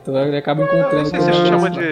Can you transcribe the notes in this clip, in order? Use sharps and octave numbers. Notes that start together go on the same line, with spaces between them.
C#5
F3